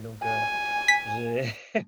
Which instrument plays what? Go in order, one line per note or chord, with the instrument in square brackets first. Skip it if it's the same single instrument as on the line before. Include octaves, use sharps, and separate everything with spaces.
[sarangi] G#5
[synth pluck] B6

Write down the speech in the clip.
Donc euh, j'ai